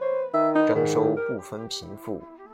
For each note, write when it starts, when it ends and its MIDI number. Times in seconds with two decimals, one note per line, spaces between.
0.01 0.22 72
0.01 0.21 73
0.34 0.66 51
0.34 0.50 76
0.55 0.74 63
0.75 1.14 44
0.75 1.12 51
1.16 1.36 70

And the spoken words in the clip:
征收不分贫富，